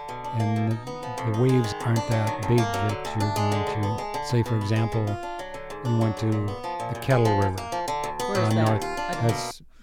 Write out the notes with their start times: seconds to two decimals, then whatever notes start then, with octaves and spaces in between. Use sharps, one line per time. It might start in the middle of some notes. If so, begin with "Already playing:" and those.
Already playing: D3
0.09 B2
0.24 D4
0.40 A#3
0.56 B2
0.71 D#4
0.87 B3
1.03 F3
1.18 F2
1.34 D#4
1.49 G#3
1.64 D#3
1.80 F2
1.96 D4
2.11 F#3
2.27 D#3
2.43 F2
2.58 A#3
2.74 F#3
2.89 D3
3.05 D2
3.20 D4
3.36 G#3
3.52 D3
3.67 D2
3.83 B3
3.98 G#3
4.14 D3
4.29 F2
4.46 B2
4.61 B3
4.76 G#3
4.92 B2
5.07 F4
5.23 D4
5.39 F#3
5.54 D3
5.70 G#2
5.85 D4
6.01 F#3
6.17 G#2
6.32 A#2
6.48 B3
6.64 F3
6.80 A#2
6.95 F#2
7.10 G#3
7.25 F3
7.42 F#2
7.58 A#3
7.72 F3
7.88 D3
8.04 D2
8.19 B3
8.35 F#3
8.50 D#3
8.66 D#2
8.82 F4
8.97 D4
9.13 A#3
9.29 B2